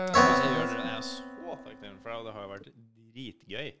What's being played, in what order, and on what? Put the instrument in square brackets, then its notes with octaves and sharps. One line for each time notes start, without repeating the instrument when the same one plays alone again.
[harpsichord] B3 C4 C#5 E5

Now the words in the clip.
Ja. Jeg, gjør det, jeg er så takknemlig for det, og det har jo vært dritgøy.